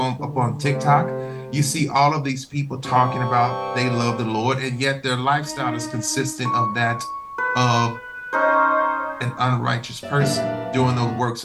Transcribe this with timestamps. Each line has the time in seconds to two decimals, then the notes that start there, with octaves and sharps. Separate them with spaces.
0.19 D3
0.63 C3
0.75 A3
2.85 G2 C3 C4 C#6
5.40 D#4
6.45 C#6
7.38 B4
8.33 C#4 D#4 C5
10.03 D5 E5
10.20 A#2 E3 D4 B4 E5 F5
10.78 B2 D3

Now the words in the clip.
on up on TikTok. You see all of these people talking about they love the Lord, and yet their lifestyle is consistent of that of an unrighteous person doing the works